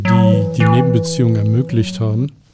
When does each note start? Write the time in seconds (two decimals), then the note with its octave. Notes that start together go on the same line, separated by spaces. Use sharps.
0.05 F#3
0.33 E3
0.60 E3
1.69 F#3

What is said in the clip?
die die Nebenbeziehungen ermöglicht haben,